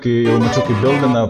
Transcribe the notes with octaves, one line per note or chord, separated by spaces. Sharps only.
D4 G4
C3 B3 B4
B3 D5
F2
F3 B3
C#3